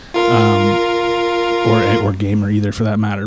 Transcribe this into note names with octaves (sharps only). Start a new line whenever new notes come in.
F4 A#4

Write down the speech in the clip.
um, or or gamer either for that matter.